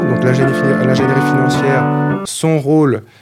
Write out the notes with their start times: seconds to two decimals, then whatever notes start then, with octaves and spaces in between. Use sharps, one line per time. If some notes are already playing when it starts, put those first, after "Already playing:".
Already playing: F3 A3 D4 F4
0.41 F3 A3 D4 F4
0.98 D3 F#3 B3 D4
1.54 D3 F#3 B3 D4
2.10 G3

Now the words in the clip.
Donc l'ingénierie financière, son rôle,